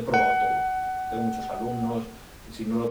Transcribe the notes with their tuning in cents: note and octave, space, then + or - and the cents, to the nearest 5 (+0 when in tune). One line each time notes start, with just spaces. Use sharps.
F#5 +20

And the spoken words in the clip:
probado todo. Tengo muchos alumnos, y si no lo he